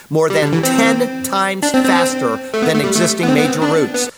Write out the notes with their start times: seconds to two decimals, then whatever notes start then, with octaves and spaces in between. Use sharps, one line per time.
0.30 G3
0.42 D3
0.53 E3
0.63 C4
1.63 D4
1.74 C4
1.85 C4
2.54 A3
2.62 B3
2.74 A3
2.84 G3
2.96 A3
3.23 B3
3.28 C4
3.38 B3
3.45 C4
3.62 D4
3.94 B3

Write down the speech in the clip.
more than 10 times faster than existing major routes.